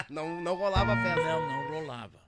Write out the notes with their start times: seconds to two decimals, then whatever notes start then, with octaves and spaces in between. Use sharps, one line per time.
0.22 A5
0.76 A#2 A#4
1.17 B4 A#5